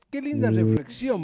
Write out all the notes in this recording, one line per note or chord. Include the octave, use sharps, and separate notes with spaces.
A2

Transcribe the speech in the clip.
Qué linda reflexión,